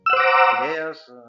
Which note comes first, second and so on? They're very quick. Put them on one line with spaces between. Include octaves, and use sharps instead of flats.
E6 F#5 C5 D6 A#5